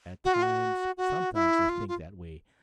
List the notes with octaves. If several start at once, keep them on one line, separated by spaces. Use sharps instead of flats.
F#4
F4
F#4
F#4
E4
F4
F4